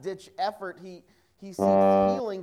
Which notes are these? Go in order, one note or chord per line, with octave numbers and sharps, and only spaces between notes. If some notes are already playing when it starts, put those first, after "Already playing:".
G2